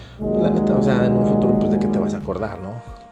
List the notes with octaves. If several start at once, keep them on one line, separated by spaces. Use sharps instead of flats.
D#2 A#2 F#3 G#3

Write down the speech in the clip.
pues la neta, o sea, en un futuro, pues de qué te vas a acordar, ¿no?